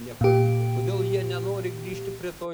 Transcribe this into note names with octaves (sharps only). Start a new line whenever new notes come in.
A#2 G4